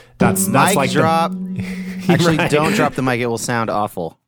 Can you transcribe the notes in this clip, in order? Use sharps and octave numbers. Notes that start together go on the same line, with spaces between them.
F#3 G3 A#3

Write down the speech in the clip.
that's that's Mic like the- drop. Actually, Right. don't drop the mic; it will sound awful.